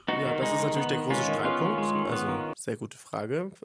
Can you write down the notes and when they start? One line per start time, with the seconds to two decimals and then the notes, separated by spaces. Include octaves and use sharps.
0.08 B3 D#4 F#4
0.26 D#3
0.42 G#3 D#4
0.60 D#3
0.77 B3
0.93 D#3
1.10 G#3 C#4 F4
1.28 D#3
1.44 B3 C#4 F4
1.61 D#3
1.78 G#3
1.95 D#3
2.12 B3
2.28 D#3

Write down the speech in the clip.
Ja, das ist natürlich der große Streitpunkt. Also sehr gute Frage.